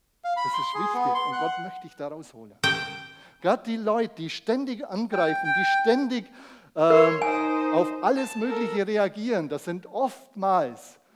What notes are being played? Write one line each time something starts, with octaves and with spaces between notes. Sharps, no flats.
F5
B5
C6
G#4
B3
C6
F#5
G5
G5
G5
A#4 C#5 C6
D#4 C5 G#5
A5
A4 A#4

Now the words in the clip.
Das ist wichtig und Gott möchte dich da rausholen. Gerade die Leute, die ständig angreifen, die ständig ähm, auf alles Mögliche reagieren, das sind oftmals